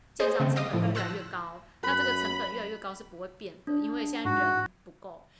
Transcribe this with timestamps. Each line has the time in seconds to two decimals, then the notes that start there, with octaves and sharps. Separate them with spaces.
0.20 G#4 C5 C#5 D#5
0.40 C#3 A3 C4
0.56 D#5 F5 D6 D#6
0.73 A2 F3
0.95 A5 C6 E6 F#6 A#6
1.83 F#2 B4 B5
3.67 D4
4.25 G#2 F#4